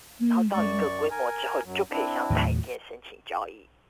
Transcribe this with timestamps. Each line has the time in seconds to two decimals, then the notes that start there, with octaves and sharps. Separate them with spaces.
0.53 F#2 D5 C#6
1.10 A#4 G#5
1.65 F#2 F#3
1.91 C4 D4 E4
2.30 D#2 A2 F#3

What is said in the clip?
然后到一个规模之后，就可以向台电申请交易。